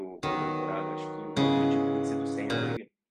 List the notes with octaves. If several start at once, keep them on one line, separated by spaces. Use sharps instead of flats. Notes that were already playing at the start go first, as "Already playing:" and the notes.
D#3 F#3 B3 F#4 A#4
G#2 C#3 E3 G#3 B3
A#2 D#3 F#3 B3